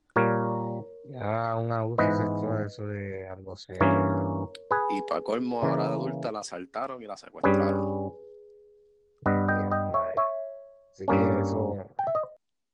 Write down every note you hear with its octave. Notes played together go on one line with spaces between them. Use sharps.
A#2 G3 A#3 A#4 C#5
G#2 E3 G#3 B3 B4 D#5
G2 E3 A#3 C#4 A#4 C#5
G#4 B4
C#3 E3 A#3
G2 G3 C#4 G#4 B4
G2 G3 B3 B4 D#5
D#5 G5
D#5 G5
C#5 E5
C#5 E5
G2 G3 A#3 C#4
G5
E5
D#5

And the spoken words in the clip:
Ya un abuso sexual, eso es algo serio ya. Y para colmo, ahora de adulta la asaltaron y la secuestraron. Ya, vaya. Así que eso,